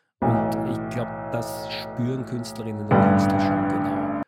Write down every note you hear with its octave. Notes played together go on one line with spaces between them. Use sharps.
B1 A2 E3
A1 G2 D3 G3 B3